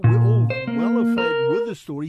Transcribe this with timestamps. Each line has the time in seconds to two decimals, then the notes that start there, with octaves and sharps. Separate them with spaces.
0.04 A#2
0.50 C5
0.67 A#3
1.18 A#4